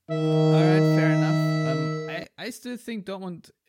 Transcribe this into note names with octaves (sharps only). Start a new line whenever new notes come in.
D#3 E5